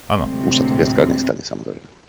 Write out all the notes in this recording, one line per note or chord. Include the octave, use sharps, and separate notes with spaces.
D2 A2 C3 F#3 G#3 C4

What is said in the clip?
Áno. Už sa to viackrát nestane, samozrejme.